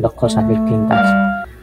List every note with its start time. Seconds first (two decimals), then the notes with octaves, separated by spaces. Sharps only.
0.24 A3
0.92 G3 F5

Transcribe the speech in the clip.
dos cosas distintas.